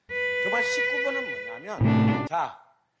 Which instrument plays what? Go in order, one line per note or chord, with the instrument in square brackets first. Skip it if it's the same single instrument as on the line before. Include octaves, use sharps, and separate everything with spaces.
[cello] B4
[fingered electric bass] A2 C3 A3 [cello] C#4 D4